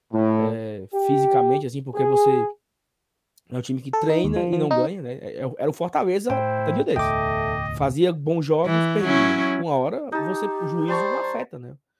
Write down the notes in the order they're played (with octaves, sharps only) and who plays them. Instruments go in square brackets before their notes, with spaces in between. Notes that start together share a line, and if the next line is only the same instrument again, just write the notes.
[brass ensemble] A2
[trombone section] G4
G#4
[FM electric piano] A4
D#4
D#2
F3
F3
D#4
[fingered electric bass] A2 [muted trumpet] E4 [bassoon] C5 [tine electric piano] G5
[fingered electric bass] E1 D2 A2 [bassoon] A3 [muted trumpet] D#5 [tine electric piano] G5 D6
[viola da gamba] E3
F#3 C#4 E4
[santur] D#4 A5 [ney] G4
[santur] G3 A5 C#6 [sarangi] C5